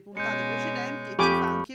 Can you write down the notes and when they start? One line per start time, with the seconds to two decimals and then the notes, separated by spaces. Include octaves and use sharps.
0.17 B2 G#3 C#4 G6 C#7
1.19 F2 G4 G#5 B5 C#6 D6